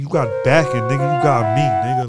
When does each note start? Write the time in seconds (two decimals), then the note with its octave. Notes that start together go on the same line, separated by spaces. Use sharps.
0.14 A#4 C5
0.22 C#5
0.30 C5
0.56 F#4
0.98 F4 C5
1.08 F5
1.18 F#5
1.29 G5
1.40 E4 F#5